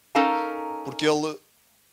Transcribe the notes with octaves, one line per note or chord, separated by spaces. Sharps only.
C#4 D#4 A4 A#4 F5 A5